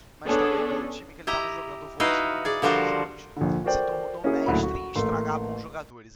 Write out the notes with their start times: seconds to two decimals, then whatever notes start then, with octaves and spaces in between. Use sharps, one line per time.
0.25 B3 C#4 D4 G#4 A4
1.27 E4 G4 D#5 A#5
2.00 D#4 E4 F#4 B4 D#5 F5
2.45 G#4 D5
2.62 D3 F3 G3 F#4 A#4 C5
3.36 A#1 D3
3.64 F#4 A4 A#4 C5 D5 G5
4.24 A#3 C#4 E4 F#4 G#4
4.46 D1 D2 A#2 E4 B5
4.63 F#4
4.95 A1 A3 A#3 C6